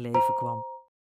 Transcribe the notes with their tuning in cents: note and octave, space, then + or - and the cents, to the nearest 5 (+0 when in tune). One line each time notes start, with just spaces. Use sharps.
C5 +0 A#5 +15